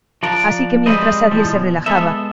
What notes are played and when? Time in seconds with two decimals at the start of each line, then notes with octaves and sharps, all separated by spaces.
0.23 F3 D4 A#4 D5
0.86 G3 G#3 C4 B4 C5 D#5
1.31 B2 E3 F3 G3 G#3
1.51 B2
1.86 G#3 B3 A4 E5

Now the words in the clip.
Así que mientras Sadie se relajaba,